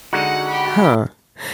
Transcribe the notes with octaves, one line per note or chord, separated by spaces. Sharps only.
D3 G#3 D#4 F#4 F#5
G4 B5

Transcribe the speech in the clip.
Ha.